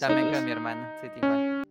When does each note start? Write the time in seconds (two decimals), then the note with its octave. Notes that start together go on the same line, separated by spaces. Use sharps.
0.09 D#4
1.23 C#4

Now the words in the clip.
también con mi hermano, sí, igual.